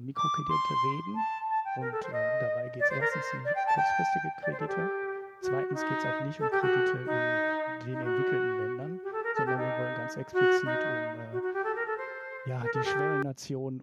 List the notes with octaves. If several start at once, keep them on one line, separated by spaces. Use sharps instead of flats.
D6
C6
A5
A5
G5
A#4
A4
C5
D#5
D5
C5
A#4
C5
D5
G5
A5
G5
D5
C5
A4
G4
F#4
F#4
D#4
A4
G4
F#4
D#4
D#4
F#4
G4
A4
A#4
A4
G4
D#4
F#4
D#4
F#4
F#4
G4
A4
A#4
A4
C5
A#4
A4
G4